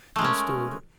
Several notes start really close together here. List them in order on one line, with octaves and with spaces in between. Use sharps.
A3 G#3 A#4 C#4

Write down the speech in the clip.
Det är en stor